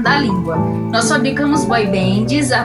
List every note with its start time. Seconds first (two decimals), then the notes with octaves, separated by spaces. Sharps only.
0.04 C3 E3 A3 C6
0.29 B5
0.54 A2 E3 G3 A5
1.03 D3 A3
1.52 C3 F#3 A3 A5
1.70 G5
1.85 D5
2.01 B2 G3
2.26 D5